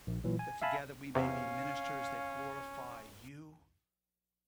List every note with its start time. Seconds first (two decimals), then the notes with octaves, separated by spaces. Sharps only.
0.07 A#1
0.24 A#2 E3 F#3
0.39 G#5
0.62 E5 F5 G#5 A5 B5
1.15 E2 C3 C#4 F5